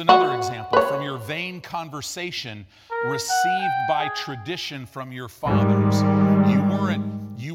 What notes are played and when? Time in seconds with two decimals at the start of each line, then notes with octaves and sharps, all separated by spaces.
0.09 F#4
0.73 B4 C#5
2.90 A#4
3.29 F#5
3.60 G5
3.99 G#4
5.45 G#2 D#3 G3 G#3